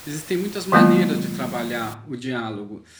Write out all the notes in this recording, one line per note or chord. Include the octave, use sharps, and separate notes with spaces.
D#3 F#3 G#3 A#3 B3 F4